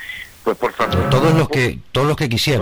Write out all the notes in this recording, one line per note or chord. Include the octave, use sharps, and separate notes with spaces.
G#2
F2
C3
G#2
C#3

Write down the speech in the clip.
Pues por favor. Todos los que todos los que quisieran.